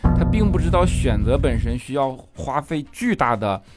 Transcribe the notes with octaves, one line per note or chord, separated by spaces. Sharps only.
E1 A#1 B2 F3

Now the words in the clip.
他并不知道选择本身需要花费巨大的